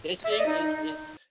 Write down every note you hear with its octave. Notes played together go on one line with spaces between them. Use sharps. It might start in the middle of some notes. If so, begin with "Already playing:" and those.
E5
D5
D#5
D#4